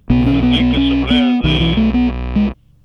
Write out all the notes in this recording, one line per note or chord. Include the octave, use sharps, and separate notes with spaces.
B1 B2 B3
C#4
B3
B3
C#4
B3
B1 B2 D#3
E3
A3
B3
G#3